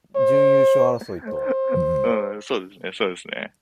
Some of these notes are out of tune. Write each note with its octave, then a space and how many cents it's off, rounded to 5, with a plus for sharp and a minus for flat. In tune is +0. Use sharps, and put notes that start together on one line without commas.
C5 +40
C5 +20